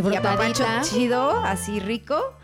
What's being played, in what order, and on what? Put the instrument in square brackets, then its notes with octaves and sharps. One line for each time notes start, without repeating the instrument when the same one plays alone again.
[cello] A#2 [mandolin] D5
[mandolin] D#5
D5
[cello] C3 [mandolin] C#5
[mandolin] C#5
C5
B4
A4
[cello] F2 [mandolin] A4